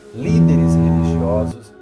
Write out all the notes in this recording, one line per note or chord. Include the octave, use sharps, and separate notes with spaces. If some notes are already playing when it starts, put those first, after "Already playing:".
E2